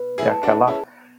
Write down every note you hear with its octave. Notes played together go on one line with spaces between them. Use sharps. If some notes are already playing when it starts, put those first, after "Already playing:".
Already playing: B4
E4 G#4
A5
D4 F#4
C#4 E4 G#4